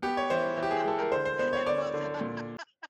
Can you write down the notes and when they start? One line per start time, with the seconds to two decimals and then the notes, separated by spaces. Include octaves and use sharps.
0.02 B3 G4
0.17 C#5
0.30 E3 C5
0.57 E3
0.63 G4
0.71 G#4
0.84 G#3 A4
0.99 A#4
1.12 D3 C5
1.25 C5
1.39 B3 C5
1.53 C#5
1.66 D3 D5
1.94 D3
2.21 A#2